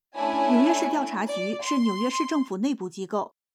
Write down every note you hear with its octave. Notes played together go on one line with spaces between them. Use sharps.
A3 C#4 D4 E4 G#5
D5
C6